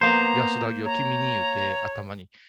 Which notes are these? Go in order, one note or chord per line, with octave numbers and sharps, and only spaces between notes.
A#3 B3 C5 A#5
C#5 A#5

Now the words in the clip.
安らぎを君に言うて頭に